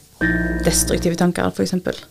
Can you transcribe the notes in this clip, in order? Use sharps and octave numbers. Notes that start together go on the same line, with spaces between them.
A#1 F3 D#4 E4 G6 A6 A#6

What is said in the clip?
destruktive tanker, eksempel.